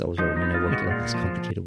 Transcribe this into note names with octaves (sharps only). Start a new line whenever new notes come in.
F3 D#4
D#4
B3
F4
G#3
F#4
A#2 F4
F3